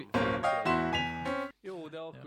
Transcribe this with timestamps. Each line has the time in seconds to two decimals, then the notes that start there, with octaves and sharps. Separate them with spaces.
0.14 D1 G1 A#3 C#4 C5
0.43 C#5 D#5 F5 G5
0.65 E2 E4 F#4 C6 E7
0.92 E2 G#5 B6 F7
1.25 C4 C#4